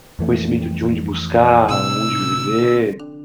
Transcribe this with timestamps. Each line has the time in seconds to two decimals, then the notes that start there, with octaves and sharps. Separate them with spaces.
0.19 F2 E3 A3
1.69 A2 C3 E6